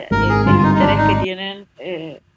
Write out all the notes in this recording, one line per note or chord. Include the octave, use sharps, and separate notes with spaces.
G#1 A#4
G#4
G2 D3 F4
F4
D#4
D#4
G#1 D4
D#4